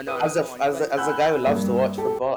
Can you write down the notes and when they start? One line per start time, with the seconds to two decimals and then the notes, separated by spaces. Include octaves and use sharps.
0.07 B4 D#6 D#7
0.97 F#5 G#5 B5 E6 F#6 G6
1.43 G2 A#3
1.98 G4 A4 G5